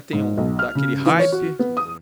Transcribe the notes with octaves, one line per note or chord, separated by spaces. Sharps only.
G#2
B1
F6
C#3
E3
C#5
F#4
B3
D#6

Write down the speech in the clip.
Tem um daquele hype, ciclos, né?